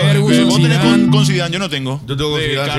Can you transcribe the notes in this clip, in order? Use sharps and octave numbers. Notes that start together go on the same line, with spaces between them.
D3
B3 E4 D5
D3
B3 E4 D5
D3